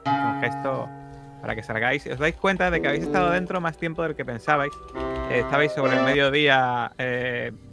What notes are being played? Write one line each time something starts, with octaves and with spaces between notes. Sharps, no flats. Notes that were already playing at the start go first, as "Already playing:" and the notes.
C#3 F5
E2
D3
D6
C3 E4 F#4 G4
D#5
C3 C4 F#4 A#4 D5 E5